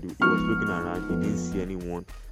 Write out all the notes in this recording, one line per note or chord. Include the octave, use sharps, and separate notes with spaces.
G#2 F3 B3 C#6 F6
F2 F3 B3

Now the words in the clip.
he was looking around. He didn't see anyone